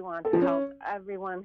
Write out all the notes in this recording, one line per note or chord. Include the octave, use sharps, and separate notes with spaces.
A4
F3
C#4